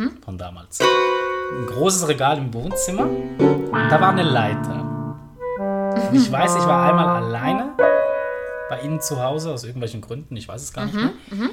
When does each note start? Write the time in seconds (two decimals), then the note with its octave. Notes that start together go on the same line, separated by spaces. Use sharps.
0.80 F#4 B4 C5
2.71 C5
2.99 C3 B3
3.39 D3 F#3 C#4 F#4 A4 A#4
3.72 A#2 D3 A3
5.39 B4
5.58 G3
6.35 F3
7.41 C4
7.79 B4 C#5 D#5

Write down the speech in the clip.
von damals. Ein großes Regal im Wohnzimmer und da war eine Leiter. Und ich weiß, ich war einmal alleine bei ihnen zu Hause, aus irgendwelchen Gründen, ich weiß es gar nicht mehr,